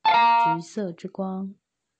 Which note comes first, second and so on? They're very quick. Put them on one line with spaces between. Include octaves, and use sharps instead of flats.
A5 F#5 F5 A#5